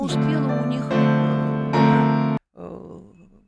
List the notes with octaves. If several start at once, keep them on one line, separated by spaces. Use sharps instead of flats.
D3 F3 A3 C4
D5
D3 F3 A3 C4 C5
D3 F3 A3 C4 A#4